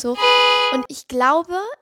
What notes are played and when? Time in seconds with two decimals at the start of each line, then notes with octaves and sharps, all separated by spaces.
0.16 G#4 B4